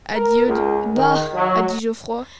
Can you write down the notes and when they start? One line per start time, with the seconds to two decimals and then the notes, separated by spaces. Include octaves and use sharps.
0.15 A#4
0.46 C#2
0.95 D#3
1.34 F#3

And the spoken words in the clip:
a dit Eudes, Bah, a dit Geoffroy.